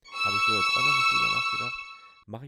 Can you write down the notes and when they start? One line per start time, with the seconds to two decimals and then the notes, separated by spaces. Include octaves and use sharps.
0.11 C#6 E6